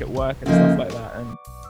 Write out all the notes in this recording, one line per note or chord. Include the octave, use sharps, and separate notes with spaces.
D2 C#3 F3 A#3 D#4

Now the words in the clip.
it work and stuff like that and